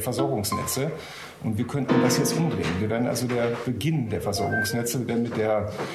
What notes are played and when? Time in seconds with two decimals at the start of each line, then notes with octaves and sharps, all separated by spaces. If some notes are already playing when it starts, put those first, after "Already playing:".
0.19 E4
0.52 C6
1.88 C3 D#3 F3 A#3 B3
3.91 F#5
4.06 C5
4.21 G#4
4.35 F5
4.50 G6
4.67 A#4